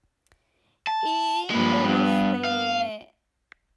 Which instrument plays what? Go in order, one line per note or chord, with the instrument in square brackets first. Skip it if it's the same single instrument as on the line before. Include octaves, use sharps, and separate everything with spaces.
[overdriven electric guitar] A5
[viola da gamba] G2 F3 A#3 [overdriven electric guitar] G#3 B4
[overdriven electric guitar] G2 [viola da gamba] B3
[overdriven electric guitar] F5